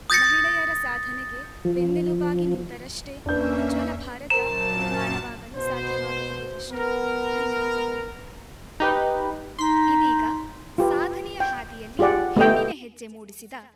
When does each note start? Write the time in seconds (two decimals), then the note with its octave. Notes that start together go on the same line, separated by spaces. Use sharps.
0.10 D#6 G6 A6 A#6 C#7
1.65 F3
3.26 E2 A#3 C#4 D4 B4 E5 G6
4.30 F#2 A#2 A#4 C5 A5 A#5 E7
5.55 B2 C5
6.71 B3 A#4
8.80 D#4 G4 B4
9.59 D#4 C6 B6
10.78 F4 G4 B4
11.40 G5
11.99 F4 G4 G#4 D5 F#5
12.36 A3 B3 G4 D#5 E5 G5